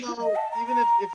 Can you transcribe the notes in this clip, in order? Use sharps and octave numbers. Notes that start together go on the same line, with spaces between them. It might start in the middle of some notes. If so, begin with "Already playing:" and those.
D#5
A5
A#5
A#5